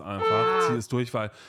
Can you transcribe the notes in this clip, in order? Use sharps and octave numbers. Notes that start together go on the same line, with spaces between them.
A4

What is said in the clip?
einfach, Ja. zieh es durch, weil